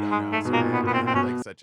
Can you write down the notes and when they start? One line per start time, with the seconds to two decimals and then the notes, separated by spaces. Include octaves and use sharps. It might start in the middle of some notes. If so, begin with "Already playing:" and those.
Already playing: G#2
0.11 G#3
0.32 A3
0.45 B2
0.53 A#2 A#3
0.73 B3
0.84 A#2 B3
0.94 C4
1.07 C4
1.14 B2 C#4